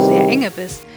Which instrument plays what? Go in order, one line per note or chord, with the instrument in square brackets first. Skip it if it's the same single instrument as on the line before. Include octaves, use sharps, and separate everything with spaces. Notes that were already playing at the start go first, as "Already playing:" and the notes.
Already playing: [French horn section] E2 C3 D#3 G3